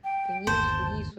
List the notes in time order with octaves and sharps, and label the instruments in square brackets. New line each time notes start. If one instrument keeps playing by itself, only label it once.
[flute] G5
[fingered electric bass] G1 D#2 [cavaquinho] C5 [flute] A5